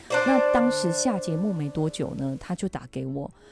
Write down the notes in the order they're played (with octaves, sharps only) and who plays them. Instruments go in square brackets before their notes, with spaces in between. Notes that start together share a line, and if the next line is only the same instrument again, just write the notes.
[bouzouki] D4 C5 D5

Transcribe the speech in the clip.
那当时下节目没多久呢，他就打给我。